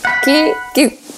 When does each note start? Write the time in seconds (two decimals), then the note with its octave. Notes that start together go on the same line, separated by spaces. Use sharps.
0.05 F#5 B5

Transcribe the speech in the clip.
¿qué, qué,